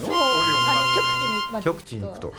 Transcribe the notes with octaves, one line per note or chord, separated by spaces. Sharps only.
C6 F6